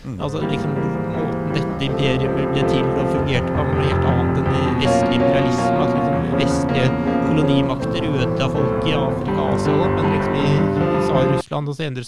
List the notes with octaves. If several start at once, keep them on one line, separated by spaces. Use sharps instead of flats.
G#2
E3 G3 A#3
G#2
E3 G3 A#3
G#2
E3 G3 A#3
G#2
E3 G3 A#3
C#2
C3 F3 A3
C#2
C3 F3 A3
C#2
C3 F3 A3
C#2
C3 F3 A3
F1
F2 C3
F1
F2 C3
F1
F2 C3
F1
F2 C3
B2
F#3 A#3 C#4 F4
B2
F#3 A#3 C#4 F4
B2
F#3 A#3 C#4 F4
B2
F#3 A#3 C#4 F4
E2
C#3 F3 A#3 C#4
E2
C#3 F3 A#3 C#4
E2
C#3 F3 A#3 C#4
E2
C#3 F3 A#3 C#4
B1
A2 E3 A3 C4
B1
A2 E3 A3 C4
B1
A2 E3 A3 C4
B1
A2 E3 A3 C4
G1
G2 D3 G3
G1
G2 D3 G3
G1
G2 D3 G3
G1
G2 D3 G3
G2
D3 F3
G2
D3 F3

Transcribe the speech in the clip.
altså, liksom, Måten dette imperiumet ble til og fungerte på, var noe helt annet enn vestlig imperialisme. At liksom, vestlige kolonimakter ødela folk i Afrika og Asia, og sånt, men liksom i, Tsar-Russland og senere